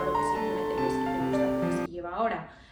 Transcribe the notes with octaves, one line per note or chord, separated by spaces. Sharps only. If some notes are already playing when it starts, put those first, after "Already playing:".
Already playing: D3 D4 C6
A#5
A3 A5
C3 A5
F5
C3
D5
F3